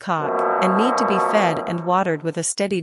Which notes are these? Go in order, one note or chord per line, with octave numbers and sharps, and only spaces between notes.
F#2 B2 F3 A3 A#3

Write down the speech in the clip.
cock, and need to be fed and watered with a steady